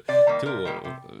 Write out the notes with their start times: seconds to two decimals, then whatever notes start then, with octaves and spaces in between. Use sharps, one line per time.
0.08 C3 D5
0.27 D#3 G3 A#3
0.46 C3 A#4
0.65 D#3 G3 A#3
0.84 C3